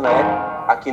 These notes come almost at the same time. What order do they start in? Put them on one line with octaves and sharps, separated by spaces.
G#2 D#3 F2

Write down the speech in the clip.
né? Aqui